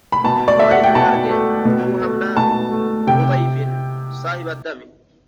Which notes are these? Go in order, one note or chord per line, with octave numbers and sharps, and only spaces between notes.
B5
B2 A5
D5
A3 E5
F#5
G5
B2 A5
A3
B2
A3
B2 A5
A3
C3 G5